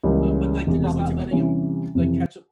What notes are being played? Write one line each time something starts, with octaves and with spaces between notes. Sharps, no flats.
C#2 C#3 E3 G3 A#3
E1 E2 C3
C3 E3 G3 C#4
F2 C3 E3